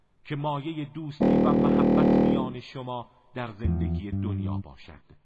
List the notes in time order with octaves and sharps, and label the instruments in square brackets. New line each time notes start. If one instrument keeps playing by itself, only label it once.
[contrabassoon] D#1
[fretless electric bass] E2 F3
G2